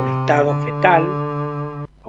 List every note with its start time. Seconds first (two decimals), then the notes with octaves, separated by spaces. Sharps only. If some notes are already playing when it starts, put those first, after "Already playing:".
Already playing: C3
0.46 D3